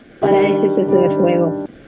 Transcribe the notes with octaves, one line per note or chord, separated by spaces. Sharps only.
D#3 G3 D4 G4
D#3 G3 D4 G4